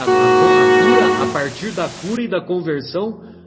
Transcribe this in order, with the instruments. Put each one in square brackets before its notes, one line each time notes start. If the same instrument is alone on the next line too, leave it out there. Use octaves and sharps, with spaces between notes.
[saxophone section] G#2 A#3 F#4